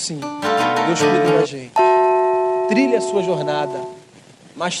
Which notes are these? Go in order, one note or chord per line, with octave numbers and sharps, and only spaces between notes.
D4
G3 A3 F4 F#4 A4
B2 A3 B3 D#4 F4 F5
A3 D#4 F#4 A4 A#4
D3 F3 A3 D4 D#5 B5
D3 D#3 C#4
F#4 E5 A5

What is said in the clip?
sim. Deus cuida da gente. Trilhe a sua jornada. mas